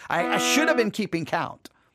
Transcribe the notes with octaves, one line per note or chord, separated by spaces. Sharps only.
B3 E4